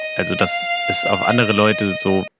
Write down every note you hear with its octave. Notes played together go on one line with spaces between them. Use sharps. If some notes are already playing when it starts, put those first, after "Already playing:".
Already playing: D#5
F5
D#5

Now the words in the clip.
also dass es auf andere Leute so